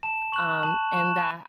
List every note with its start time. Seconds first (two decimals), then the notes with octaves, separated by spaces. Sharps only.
0.03 A5 E7
0.32 C#6 F#6 F#7
0.63 A5 F#7
0.93 C#6 F#6 E7